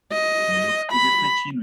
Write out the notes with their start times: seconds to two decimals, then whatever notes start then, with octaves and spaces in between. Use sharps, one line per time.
0.13 D#5
0.92 B5